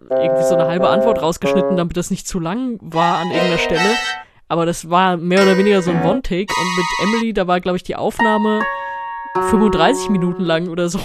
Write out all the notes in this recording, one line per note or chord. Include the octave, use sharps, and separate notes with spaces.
C3
C3
C#3
G#5 B5 A#6
B3 A#4 C5 D#5 E5
F#5 A5 E6 G6 A#6 B6
D#4 B4
E2 A2 B3 C#4
A#5 B5 C#6 D#6 B6 C7
A#5
C#5
F#3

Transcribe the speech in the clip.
irgendwie so eine halbe Antwort rausgeschnitten, damit das nicht zu lang war an irgendeiner Stelle. Aber das war mehr oder weniger so ein One-Take und mit Emily, da war, glaube ich, die Aufnahme 35 Minuten lang oder so.